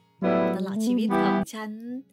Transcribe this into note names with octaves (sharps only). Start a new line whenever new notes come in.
A2 F#3 G3 B3 E4
G3
A3
B3
A3
E3 G3 B3 E4 G4